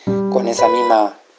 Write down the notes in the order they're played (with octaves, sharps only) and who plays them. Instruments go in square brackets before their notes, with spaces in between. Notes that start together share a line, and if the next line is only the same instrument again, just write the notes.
[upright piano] G3
[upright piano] B4 [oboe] B5